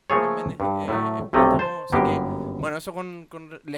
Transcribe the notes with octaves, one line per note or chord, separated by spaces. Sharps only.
F3 A3 A#3 G#4 A4 C#5
G2
A2 F#3 A3
B1 G2 C3 G3 A3 D#5
C5 A5
G1 F#2 A#3 B3 G4